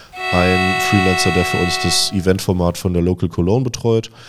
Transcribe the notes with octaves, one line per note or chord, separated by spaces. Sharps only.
F#4 E5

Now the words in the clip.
Ein Freelancer, der für uns das Eventformat von der Local Cologne betreut.